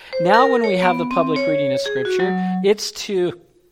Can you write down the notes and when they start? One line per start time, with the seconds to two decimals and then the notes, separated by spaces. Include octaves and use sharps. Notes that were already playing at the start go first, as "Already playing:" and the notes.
0.13 C5
0.34 A#4
0.64 C#5
0.82 B3
1.11 C4
1.36 C#5
1.86 G#4
2.05 F#4
2.20 F#3